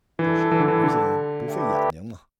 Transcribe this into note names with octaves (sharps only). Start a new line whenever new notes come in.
E3 G3 D4 A4
E3
D3
E3
D3
A3 D4 G4 B4